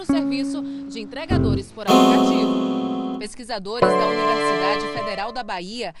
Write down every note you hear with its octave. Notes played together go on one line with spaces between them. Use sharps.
C#4
F#1 A2 C3
F#3 G#3 A3 B3 C4 F4
D3 F#3 B4 D5 E5 C6